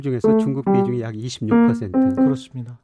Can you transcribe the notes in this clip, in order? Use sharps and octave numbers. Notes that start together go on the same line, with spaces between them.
A3
G3
A#3
C4
C4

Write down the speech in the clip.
중에서 중국 비중이 약 26%. 그렇습니다.